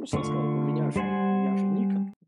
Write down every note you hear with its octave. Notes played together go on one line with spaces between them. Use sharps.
D3 A3 F4 C#6
G3 C5 F#5 G#5